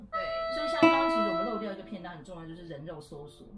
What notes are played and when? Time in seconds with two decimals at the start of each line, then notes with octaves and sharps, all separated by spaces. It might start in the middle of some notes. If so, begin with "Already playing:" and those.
0.14 E5
0.83 E4